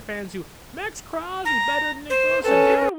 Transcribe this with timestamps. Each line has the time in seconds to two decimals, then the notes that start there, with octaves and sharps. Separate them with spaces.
1.45 A#5
2.10 C5
2.44 C#4 A4 B4